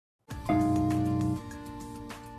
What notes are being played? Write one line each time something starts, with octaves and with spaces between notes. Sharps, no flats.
B1 F#2 G#3 D#4 F5